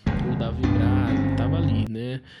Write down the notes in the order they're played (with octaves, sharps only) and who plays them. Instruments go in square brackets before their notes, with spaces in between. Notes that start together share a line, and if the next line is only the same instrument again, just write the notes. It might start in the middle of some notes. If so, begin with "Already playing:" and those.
[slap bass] F1 D#2 G#3
C2 G2 B3 D4
G1 C4 C#4